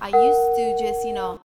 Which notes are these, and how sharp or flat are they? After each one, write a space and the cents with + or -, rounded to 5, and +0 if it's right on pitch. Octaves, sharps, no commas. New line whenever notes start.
A#4 +0 F#5 +15